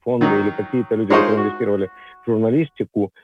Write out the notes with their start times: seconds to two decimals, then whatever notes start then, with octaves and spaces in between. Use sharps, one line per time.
0.21 D#3 F#3 D#4
1.10 G#3 D#4 F4 C5 C#5 D#5
1.37 F#4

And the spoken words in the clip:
фонды или какие-то люди, которые инвестировали в журналистику,